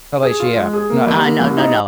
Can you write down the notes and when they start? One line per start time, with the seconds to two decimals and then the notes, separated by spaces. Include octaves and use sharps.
0.23 G#4
0.40 F4
0.56 G#3
0.73 G#4
0.90 A#3
1.07 C2
1.23 A#3
1.41 C2
1.57 D#4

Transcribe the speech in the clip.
Felicia, yeah. No, uh, no, no, no.